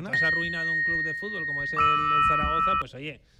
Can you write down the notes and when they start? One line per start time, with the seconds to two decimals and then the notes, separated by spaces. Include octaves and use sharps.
0.13 A#6
1.77 D6 E6 D#7